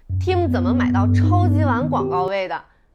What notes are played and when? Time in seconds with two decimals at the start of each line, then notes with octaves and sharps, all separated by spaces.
0.10 F#2
0.28 F#2
0.48 B3
0.67 B3
0.86 G2
1.04 G2
1.24 D#4
1.43 B3
1.62 C4
1.81 D#3
2.00 G4